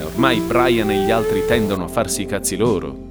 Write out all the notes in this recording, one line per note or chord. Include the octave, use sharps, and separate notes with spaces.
E4
F4
G4
A4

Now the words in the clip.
Ormai Brian e gli altri tendono a farsi i cazzi loro.